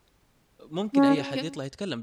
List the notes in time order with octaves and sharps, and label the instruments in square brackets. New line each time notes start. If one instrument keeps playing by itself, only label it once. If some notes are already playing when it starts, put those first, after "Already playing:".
[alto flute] C#4